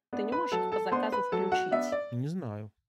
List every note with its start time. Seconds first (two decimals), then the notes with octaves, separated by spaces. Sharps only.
0.13 B3 D4
0.32 B4 B5
0.52 F#3 A4 A5
0.72 A4 A5
0.92 B3 D4 C5 C6
1.12 B4 B5
1.32 F#3 A4 A5
1.52 F#4 F#5
1.71 B3 D4 E5
1.92 D5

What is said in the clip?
Ты не можешь их по заказу включить. Не знаю.